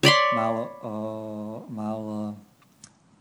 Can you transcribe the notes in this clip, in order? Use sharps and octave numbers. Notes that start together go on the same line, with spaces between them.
C#5 D5 B5 C6